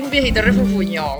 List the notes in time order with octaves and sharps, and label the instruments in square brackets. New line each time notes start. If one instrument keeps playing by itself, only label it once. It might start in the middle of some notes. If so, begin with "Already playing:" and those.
[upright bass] A#3
D4
E4
G3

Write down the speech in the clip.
un viejito refufuñón.